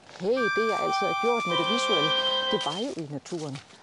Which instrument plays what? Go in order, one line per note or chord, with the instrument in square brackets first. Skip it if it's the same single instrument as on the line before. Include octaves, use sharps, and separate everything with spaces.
[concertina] D6 [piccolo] G6
[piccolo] G5
[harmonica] C5 G5 B5 [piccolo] G7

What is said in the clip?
hey, det jeg altid har gjort med det visuelle, det var jo i naturen.